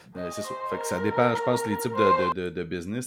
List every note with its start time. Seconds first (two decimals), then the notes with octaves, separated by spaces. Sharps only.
0.18 D#5
0.47 C5
0.77 A#4
1.95 C5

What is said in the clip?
euh, c'est ça. Fait que ça dépend, je pense, les types de, de, de, de business.